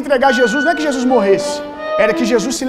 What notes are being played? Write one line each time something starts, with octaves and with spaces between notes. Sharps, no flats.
F#6
A#4
D5
D4
D#5
E4